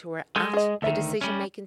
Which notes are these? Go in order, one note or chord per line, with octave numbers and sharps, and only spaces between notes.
G#3 A4
G#4 D#5
D2 D#3 A4 E5
G3 C#4